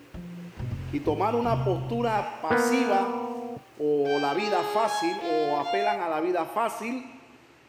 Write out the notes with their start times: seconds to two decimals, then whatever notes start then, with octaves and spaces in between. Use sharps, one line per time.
0.14 F3
0.57 G#2 B2
0.71 F1
1.04 A2 G#3
1.44 D#1 C3
2.50 A#3 B3
4.07 G5
4.38 G#4
4.89 G#5
5.22 F4
5.63 F5